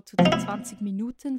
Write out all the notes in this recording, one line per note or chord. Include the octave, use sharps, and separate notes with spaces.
F3
D#4
E4